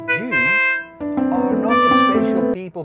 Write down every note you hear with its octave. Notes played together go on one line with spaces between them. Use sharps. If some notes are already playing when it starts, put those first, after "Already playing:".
Already playing: E4
B4
C5
D4
C4
B3
A3
B3 D5
C4
A3
B3